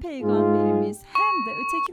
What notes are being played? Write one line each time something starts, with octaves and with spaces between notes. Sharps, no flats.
G#2 G#3 F4 G#4
C#6